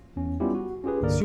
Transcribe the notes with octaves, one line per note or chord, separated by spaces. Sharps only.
E2 C#4
G3 B3 C#4 E4 F4 G4
F#4
C#4 F4 G4 G#4 B4
C2 G2 D3 A#3 A#4 D5